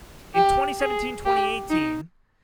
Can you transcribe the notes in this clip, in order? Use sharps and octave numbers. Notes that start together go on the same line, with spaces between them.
G4
G#4
G4
D#4